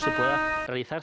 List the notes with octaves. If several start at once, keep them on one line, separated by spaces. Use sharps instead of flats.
D#4